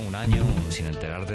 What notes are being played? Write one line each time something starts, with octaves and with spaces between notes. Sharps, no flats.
A2
F3
B2
E3
E2